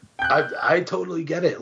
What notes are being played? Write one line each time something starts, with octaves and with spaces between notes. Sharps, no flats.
G5 F#6 G6